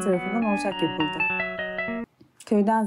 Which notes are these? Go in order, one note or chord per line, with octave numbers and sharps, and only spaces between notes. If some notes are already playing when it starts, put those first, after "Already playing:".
Already playing: F#3
B3 F#5
D4 G#5
F#3 A#5
F#3 A#5
A5
F#3
E5
F#3 D#5
E5
A#3